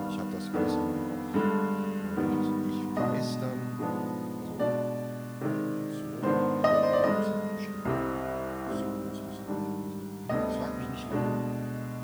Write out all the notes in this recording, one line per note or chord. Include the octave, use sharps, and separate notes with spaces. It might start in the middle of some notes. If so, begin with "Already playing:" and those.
Already playing: G2 D#3 B3 D4 F5
F2 D#3 B3 D4
G2 D3 G#3
G#2 D#3 G3 B3
B2 G#3 D4 D#5
G#2 F3 G#3 B3 D4
B2 G#3 D4 D5
C3 D#3 G#3
G#2 D#3 B3 D4 C5
D#5
D5
C5
D5
G2 D3 G#3 D#5
C2 C3 G3 C4
G#2 G3 C4
G#2 D#3 G3 D4
D2 C3 G3 B3 D4 D#5
B2 G#3 D4